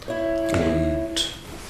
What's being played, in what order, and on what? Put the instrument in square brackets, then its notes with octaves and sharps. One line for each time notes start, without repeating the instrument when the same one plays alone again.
[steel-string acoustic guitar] E4 C#5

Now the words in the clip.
Und